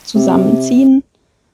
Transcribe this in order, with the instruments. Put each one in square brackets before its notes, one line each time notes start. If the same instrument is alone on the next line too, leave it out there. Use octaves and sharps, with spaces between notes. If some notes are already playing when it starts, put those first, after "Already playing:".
[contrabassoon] C3